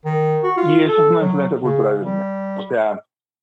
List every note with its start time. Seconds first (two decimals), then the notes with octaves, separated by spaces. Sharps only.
0.05 D#3
0.43 F#4
0.57 F4
0.88 A4
1.21 F#3
1.64 C#3
2.04 G3